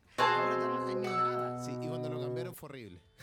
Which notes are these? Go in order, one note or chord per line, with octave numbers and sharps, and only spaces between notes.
B2 C4 F4 F#4 G#4 C5 A5
F#5 E6